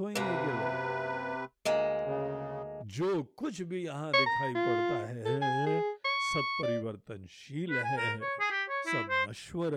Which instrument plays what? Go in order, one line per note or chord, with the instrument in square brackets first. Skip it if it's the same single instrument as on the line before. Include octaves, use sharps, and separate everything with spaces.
[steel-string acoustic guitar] F#2 A#3 [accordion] C3 B4
[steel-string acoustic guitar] D2 G#3 A#3
[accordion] C#3
[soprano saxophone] C#6
A#5
F4
A4
G#5
G#4
C#6
D5
[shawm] B4
G#5
A#4
C#5
G#4
G4
C#5
E4
C5